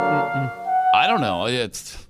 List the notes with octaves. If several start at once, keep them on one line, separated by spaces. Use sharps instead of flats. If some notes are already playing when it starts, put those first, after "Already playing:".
Already playing: D3 F#3 A#3 D4 F5
F#5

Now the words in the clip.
I don't know. It's